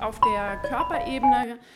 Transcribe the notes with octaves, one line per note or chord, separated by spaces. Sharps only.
B5
D#5
D5
B5
F5
G#5